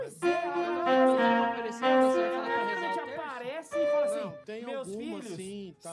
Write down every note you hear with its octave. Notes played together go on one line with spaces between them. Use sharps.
F4
F4
C4
A#3
C4
F4
A#4
D5